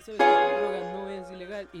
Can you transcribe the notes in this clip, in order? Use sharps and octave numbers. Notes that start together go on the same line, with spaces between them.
F4 G#4 B4 C#5 F5